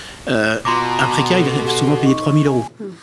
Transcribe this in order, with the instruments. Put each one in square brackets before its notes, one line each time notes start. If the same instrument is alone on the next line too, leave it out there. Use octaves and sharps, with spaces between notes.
[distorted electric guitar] B2 [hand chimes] F4 A#5 A#6 [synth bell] C6 D6
[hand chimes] A#5
A4
G4 A4 F#5
D#4 D#5 C#6
G#5